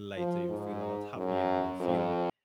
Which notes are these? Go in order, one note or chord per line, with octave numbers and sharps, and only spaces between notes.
F3
G#2
F#2
F2